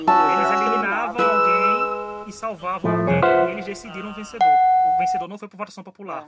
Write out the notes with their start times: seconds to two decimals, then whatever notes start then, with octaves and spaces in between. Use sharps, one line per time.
0.08 C#4 F#4 A5 E6
1.19 G#3 B4 E6
2.84 A2 F3 A3
3.07 C2 F2 G#4 C#5
3.22 F4 B4 C5 E5 F#5
4.41 F#5